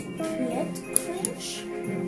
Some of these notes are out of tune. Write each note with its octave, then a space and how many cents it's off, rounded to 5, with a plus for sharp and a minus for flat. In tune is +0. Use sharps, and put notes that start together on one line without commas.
E4 -45